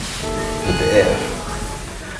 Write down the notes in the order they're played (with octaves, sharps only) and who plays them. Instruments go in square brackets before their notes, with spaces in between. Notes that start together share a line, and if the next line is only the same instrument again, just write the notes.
[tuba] D#2 [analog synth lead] A4 [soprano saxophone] E5
[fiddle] G#4 F#6
[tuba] G2 [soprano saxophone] B3